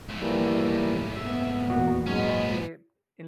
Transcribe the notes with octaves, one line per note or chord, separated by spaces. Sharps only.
G#2 F3 A3
E3 G3 A#3
B3 E5
E2 A#2 F#4
G#2 F#3 G#3 C#4 C#5
C2 B3